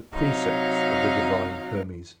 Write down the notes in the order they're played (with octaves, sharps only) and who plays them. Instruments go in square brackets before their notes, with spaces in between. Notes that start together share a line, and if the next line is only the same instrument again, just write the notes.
[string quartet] C3 F#3 D#4 F5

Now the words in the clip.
precepts of the divine Hermes